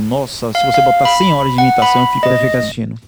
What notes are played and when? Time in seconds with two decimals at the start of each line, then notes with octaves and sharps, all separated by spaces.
0.55 F5
0.74 F5
1.05 B5
1.58 F#5
1.82 B5
2.23 D#5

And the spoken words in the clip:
Nossa, se você botar 100 horas de imitação, eu fico Você assistindo. fica assistindo.